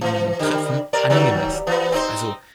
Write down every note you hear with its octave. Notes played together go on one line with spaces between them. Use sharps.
E3
D3 G3
C3 A#4 D5
D#3 F#3 G3
E3 B3
C4 D#4 C5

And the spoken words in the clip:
im Moment treffen, angemessen? Also